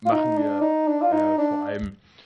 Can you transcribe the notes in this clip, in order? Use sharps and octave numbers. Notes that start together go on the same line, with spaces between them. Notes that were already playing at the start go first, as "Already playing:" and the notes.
F4
D#4
D4
D#4
D4
F4
D#4
D4